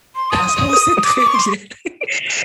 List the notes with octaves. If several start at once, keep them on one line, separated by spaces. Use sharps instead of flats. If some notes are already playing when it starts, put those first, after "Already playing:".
C6
D#6
D6
D6
C#6
C6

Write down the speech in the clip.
Parce qu'on sait très bien